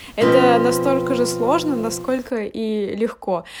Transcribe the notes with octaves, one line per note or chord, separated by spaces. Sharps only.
B2 F3 C4 C#4 B4